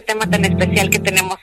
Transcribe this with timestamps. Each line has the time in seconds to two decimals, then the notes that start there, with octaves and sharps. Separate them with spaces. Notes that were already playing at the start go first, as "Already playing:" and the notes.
0.19 C2 F#2 E3 F3 G3 A3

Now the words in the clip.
tema tan especial que tenemos